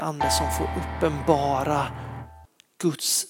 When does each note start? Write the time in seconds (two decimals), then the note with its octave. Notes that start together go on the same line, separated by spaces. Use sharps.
0.21 D#2 A#2 C#3 G3 E5 G5 A5